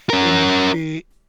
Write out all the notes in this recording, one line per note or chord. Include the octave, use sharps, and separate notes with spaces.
C#4 A#4